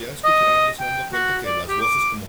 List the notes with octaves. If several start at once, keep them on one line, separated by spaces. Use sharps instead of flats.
D#5
G5
F#4
D5
G4
D6